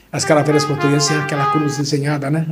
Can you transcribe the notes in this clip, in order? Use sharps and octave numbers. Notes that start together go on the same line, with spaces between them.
G4
G#4
F4
G4
G#4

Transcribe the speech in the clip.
As caravelas portuguesas têm aquela cruz desenhada, né?